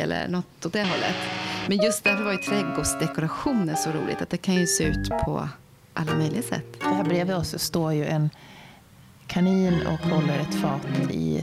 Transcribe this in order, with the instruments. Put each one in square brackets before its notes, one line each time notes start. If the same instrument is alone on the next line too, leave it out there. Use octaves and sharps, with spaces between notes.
[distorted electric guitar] G#2 F#3
[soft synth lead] D#5
[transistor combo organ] B3 D5 F6 [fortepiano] C#4 [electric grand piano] D#7
[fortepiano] C#3 [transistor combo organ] C#5 E5 F5
[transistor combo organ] E4 G4
[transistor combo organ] D4 G4 G#4 [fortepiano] G5
[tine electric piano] G4 A6
[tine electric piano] G1 G#6 [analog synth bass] G2
[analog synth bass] A#3 [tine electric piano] E5 G#5 A#5
[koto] A#2 G4 A#5
D4 F#4 C#5
D#3
[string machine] F5
D#2 F#4 C5 G6 G#6
E3 F3 D#5 G#5 C6 D#6
G3 D#4 F4
C#3 E3 F#3 C4 D#5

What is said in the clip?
eller något åt det hållet. Men just därför var ju trädgårdsdekorationen så roligt. Att det kan ju se ut på alla möjliga sätt. För här bredvid oss står ju en kanin och håller ett fat i